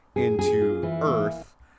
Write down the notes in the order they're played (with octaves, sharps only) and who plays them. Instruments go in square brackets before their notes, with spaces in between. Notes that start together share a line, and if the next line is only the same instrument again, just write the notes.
[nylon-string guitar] G#4
G#4
F4
E3
A#3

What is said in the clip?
into Earth,